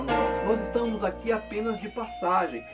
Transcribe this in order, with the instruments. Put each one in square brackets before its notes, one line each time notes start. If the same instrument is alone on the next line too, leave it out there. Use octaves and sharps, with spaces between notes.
[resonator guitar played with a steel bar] A#3 C4 D4 D#4 A#4 A5